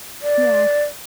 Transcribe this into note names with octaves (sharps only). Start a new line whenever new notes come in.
D5